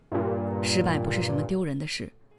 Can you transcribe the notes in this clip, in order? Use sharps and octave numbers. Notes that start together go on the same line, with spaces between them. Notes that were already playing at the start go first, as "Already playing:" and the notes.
G2 A#2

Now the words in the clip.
失败不是什么丢人的事，